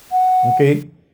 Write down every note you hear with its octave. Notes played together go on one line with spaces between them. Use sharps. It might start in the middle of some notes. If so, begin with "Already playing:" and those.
F#5